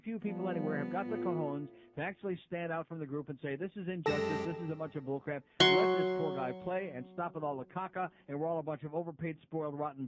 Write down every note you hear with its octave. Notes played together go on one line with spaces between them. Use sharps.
F3 G3 B3
A2 F4
F#2 G#3 G4 A4 A#6 E7
F#3 C6 C#6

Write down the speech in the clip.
few people anywhere have got the cojones to actually stand out from the group and say, this is injustice, this is a bunch of bullcrap, let this poor guy play and stop with all the caca, and we're all a bunch of overpaid, spoiled, rotten